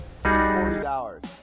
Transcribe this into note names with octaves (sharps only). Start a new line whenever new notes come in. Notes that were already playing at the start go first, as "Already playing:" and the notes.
G3 D#4 F#4 G#4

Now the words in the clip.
It's forty dollars